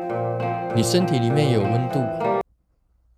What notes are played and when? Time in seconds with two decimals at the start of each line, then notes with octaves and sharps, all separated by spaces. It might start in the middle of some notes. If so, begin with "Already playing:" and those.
Already playing: F3 C4
0.10 A#2
0.40 F3 C4
0.70 A#2
1.00 F3 C4
1.30 A#2
1.60 F3 C4
1.90 E3
2.20 G3 A#3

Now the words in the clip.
你身体里面有温度啊，